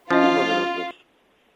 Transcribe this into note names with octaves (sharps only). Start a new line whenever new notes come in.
F3 C#4 E4 F4 D#5